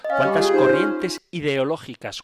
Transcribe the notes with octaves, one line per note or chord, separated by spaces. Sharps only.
D#5
C#4 F5
G3 G4
F4 G#4
D#4 C5
C#4 F4